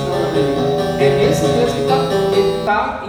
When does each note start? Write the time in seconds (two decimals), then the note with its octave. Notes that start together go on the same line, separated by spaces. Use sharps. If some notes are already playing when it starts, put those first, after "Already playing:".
Already playing: C#3
0.12 G3
0.34 C#3
0.56 E2
0.78 G3
1.00 C#3
1.22 E2
1.44 C#3
1.66 C#3
1.88 E3
2.10 G3
2.33 E3